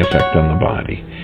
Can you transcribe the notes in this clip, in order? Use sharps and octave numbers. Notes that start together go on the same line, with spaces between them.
C#5
F#5
C#5